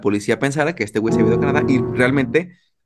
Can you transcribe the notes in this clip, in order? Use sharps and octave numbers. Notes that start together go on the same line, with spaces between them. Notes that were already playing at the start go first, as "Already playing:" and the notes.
F#1 E2 A#2 E3 A3 A#3 F#4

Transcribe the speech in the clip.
policía pensara que este güey se había ido a Canadá y realmente,